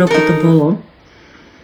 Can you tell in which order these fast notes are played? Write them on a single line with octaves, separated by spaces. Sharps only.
A4 A#4 D#4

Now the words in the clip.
roku to bolo,